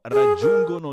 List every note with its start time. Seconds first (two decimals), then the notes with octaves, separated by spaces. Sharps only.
0.12 G#4
0.41 A#4